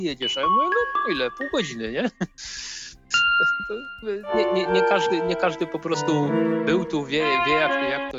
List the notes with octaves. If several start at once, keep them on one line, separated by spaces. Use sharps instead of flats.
F#7
C#6
G#6
D6
A#6
F6
F4 F#4 A4 D5
A#4 G5 A5
E4
D3 B4 A#5
E3 A3 E4 A#4 B4
F4
C#4